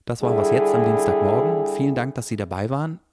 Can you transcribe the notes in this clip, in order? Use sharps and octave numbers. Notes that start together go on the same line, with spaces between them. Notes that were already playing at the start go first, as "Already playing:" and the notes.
D3 G3 E4 G#4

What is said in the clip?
Das war was jetzt am Dienstagmorgen. Vielen Dank, dass Sie dabei waren.